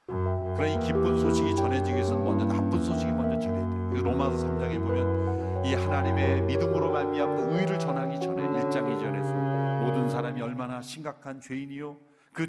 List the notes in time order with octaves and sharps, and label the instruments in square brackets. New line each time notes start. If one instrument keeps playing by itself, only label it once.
[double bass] F#2 [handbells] F#4
[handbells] A#4 E5 G5
[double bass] F#2 [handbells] F#4
[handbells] A#4 E5 G5
[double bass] E2 [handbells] A#3
[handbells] E4 G4
A#3
E4 G4
[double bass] F#2 [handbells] D4
[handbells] G4 C#5 G5
D4
G4 C#5 G5
[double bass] G2 [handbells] A#3
[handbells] C#4 E4
A#3
C#4 E4
[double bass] E2 [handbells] A#3
[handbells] D4 A#4 E5 G5
A#3
D4 A#4 E5 G5
[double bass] F#2 [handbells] A#3
[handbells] C#4 F#4
A#3
C#4 F#4
[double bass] E2 [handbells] B3
[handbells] F#4 A#4
B3
F#4 A#4
[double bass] F#2 [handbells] E4
[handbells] B4 F#5
E4
B4 F#5
[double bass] F#2 [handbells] F#4
[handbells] C#5 G5
F#4
C#5 G5
E4
G4 A#4 C#5
E4
G4 A#4 C#5
[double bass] D3 [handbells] F#4
[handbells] A#4 D5 G5
F#4
A#4 D5 G5
[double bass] E3 [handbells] G4
[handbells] C#5 G5
G4
C#5 G5
C#4
F#4 C#5 F#5
[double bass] D3 [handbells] C#4
[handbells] F#4 C#5 F#5
D4
G4 A#4
[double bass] C#3 [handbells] D4
[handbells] G4 A#4
C#4
F#4 A#4 D5
C#4
F#4 A#4 D5
D4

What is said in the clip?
그러나 이 기쁜 소식이 전해지기 위해서는 먼저 나쁜 소식이 먼저 전해야 돼요. 그래서 로마서 3장에 보면 이 하나님의 믿음으로 말미암는 의를 전하기 전에 1장 이전에서 모든 사람이 얼마나 심각한 죄인이요 그